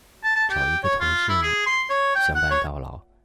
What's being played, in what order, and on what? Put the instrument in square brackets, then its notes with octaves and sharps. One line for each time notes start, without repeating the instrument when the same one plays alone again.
[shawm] A5
A5
G4
C#5
F4
E4
G#4
C6
C#5
G5
F#5
C#5